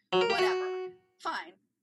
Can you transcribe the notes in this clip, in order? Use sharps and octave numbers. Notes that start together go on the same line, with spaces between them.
F#3
A#4
G4
F#4